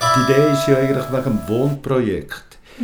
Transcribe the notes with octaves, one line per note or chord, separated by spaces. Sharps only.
E4 D5